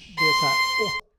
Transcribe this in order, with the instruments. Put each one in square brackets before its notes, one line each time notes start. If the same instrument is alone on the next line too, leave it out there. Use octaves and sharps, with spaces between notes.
[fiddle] C6